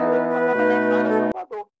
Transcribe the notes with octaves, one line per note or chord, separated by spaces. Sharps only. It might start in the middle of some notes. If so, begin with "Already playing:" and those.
Already playing: E3 B3 D#4
B4
B4
B2 A3 D#4
A4